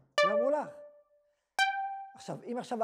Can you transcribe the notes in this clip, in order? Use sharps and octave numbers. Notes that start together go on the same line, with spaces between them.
D5
G5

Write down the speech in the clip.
ויאמרו לך. עכשיו, אם עכשיו